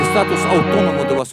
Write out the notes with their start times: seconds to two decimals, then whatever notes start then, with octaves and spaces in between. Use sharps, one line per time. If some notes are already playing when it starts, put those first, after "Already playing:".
Already playing: F#2 D#3 G#3 F#4
0.30 F#4
0.68 C#4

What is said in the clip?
estatus autónomo de las